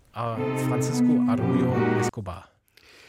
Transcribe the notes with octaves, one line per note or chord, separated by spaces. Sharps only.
C3 C4 D#4 A4
B3
F#2 B2 F3 G4
A#2 G#3 D#4 F#4 G4 A#4